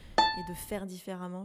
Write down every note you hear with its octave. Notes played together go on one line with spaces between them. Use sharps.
A5